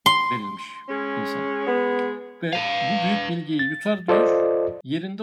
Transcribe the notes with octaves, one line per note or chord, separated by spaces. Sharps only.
C6
G#3 C#4
G#3 B3
B4 F5
A6
F4 A4 C5 D5 D#5